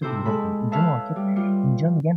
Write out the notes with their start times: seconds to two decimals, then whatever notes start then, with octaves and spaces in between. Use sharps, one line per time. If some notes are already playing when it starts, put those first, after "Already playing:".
0.02 C3 E4 A4 C5 G6
0.26 G#3 A4 B5
0.72 B4 C#5 E5 F5 A5
1.16 G3
1.36 G3 F4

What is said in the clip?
رو پیدا کنی. اینجا market اینجا میگن